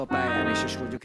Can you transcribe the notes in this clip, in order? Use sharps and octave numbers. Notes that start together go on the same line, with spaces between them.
F#2 F#4
D#4
D#3 A3 C4 G4
D#4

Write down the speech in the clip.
a pályán is, és mondjuk